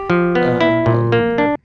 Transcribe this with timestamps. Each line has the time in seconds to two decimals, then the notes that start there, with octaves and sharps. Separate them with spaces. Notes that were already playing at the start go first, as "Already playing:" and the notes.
Already playing: G4
0.10 F3
0.35 B3
0.61 E4
0.86 A#2
1.12 A#3
1.38 D4